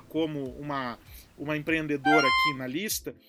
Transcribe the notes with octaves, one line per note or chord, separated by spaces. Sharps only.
G5
F5
F6
C6